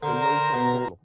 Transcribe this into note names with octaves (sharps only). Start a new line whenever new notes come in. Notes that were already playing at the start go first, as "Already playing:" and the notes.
D3 A#4 C5
A#5
B2